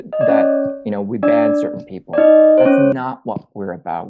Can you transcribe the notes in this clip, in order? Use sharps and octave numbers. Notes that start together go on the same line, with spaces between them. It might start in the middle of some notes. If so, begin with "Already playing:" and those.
D#5
D5
C#4 C#5
D4 D5
D5
D#4 D#5
C5
C#4 C#5